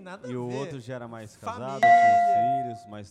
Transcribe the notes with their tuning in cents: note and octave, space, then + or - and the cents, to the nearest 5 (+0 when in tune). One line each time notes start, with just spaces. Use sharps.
F5 +0